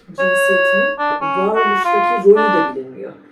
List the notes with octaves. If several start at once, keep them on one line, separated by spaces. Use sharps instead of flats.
C#5
D4
C#4
F#4
F4
D4